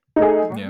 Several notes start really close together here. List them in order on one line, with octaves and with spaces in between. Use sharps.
D#4 A3 G#4